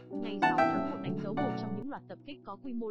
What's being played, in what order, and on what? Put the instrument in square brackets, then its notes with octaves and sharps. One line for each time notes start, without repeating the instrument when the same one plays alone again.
[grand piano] G3 D4 G4
[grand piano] E3 B3 D4 F#4 [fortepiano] F#5 A5
[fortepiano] E5 G5
[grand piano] G3 C#4 G4
D3 F#3 A3
[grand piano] B2 F#3 A3 C#4 F#4 [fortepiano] D5 F#5